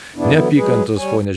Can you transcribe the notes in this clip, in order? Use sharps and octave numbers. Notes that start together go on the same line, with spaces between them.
F#2 C#3 B3 D4 E4
D3 E3 F#3 B3 E4
F#3 G#3 G#4 B4
G3 C#5 G#5